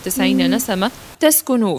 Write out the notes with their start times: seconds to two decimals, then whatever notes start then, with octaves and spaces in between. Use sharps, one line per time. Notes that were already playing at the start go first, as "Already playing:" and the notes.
0.16 C4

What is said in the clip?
نسمة تسكن